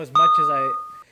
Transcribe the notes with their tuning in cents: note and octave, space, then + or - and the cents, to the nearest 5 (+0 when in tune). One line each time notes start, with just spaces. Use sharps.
D#6 -20